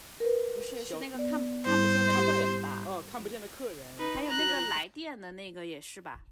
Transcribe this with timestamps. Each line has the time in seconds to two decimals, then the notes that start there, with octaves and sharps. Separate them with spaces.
0.20 A#4 B4
1.15 B3 D5
1.66 G#2 G3 E4 C5
2.17 G4
3.99 D#4 B4
4.27 A#5 F#6